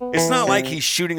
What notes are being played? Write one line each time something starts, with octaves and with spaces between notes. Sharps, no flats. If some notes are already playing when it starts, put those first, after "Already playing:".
Already playing: B3
E3
C3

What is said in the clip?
it's not like he's shooting